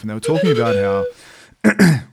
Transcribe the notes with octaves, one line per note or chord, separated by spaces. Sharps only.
A#4
C#5
A4
A4
B4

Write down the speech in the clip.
And they were talking about how,